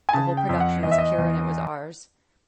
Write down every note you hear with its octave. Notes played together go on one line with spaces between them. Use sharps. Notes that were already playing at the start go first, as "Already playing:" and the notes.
G#5
C#3 A5
G5
F2
F#5
E2 D#5
E5
D#5
E2